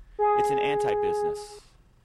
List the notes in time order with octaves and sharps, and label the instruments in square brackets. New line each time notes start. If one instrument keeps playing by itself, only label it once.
[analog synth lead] G#4